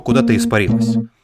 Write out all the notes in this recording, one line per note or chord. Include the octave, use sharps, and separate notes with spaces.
A#3
A#2 A3 A#3